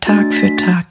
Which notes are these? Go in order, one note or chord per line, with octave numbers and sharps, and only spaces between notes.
A3 D4 F#4 A6
B6
A6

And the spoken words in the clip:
Tag für Tag